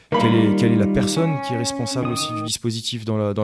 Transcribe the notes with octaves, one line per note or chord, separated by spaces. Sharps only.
D#3 G3 A#3 F4 B5
C#4
D#3 D#6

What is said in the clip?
quelle est, quelle est la personne qui est responsable aussi du dispositif dans la, dans